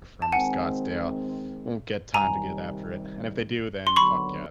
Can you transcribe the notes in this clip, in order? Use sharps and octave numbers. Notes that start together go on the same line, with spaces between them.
A5
D#3 G#3 C4 F#5 G#5
C3 D#3 G3 G#5 A#5
C6
D#2 D3 F#3 B3 B5 C#6